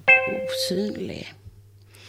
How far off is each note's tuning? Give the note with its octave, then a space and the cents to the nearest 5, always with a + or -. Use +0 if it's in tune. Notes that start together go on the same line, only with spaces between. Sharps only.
C5 +0 G5 -30